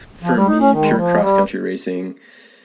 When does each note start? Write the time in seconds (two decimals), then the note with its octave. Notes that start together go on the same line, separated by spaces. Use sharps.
0.23 F3
0.36 G3
0.48 D#4
0.60 C#4
0.72 D#3
0.82 G#3
0.89 G3
0.97 F3
1.14 G#3
1.20 G3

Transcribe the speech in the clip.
For me, pure cross country racing